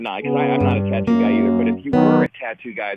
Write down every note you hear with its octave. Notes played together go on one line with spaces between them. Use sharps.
C#3 B3 G#4
G2
F#2 A#3
D#3 F#3 B3